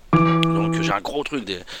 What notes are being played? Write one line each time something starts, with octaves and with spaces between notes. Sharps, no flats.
E3 D6